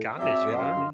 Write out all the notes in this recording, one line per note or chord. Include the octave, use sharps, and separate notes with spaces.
F#3 C4 G#4 D5 E5
F#2 D#5 F5 C6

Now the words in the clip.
gar nicht, Antwerpen.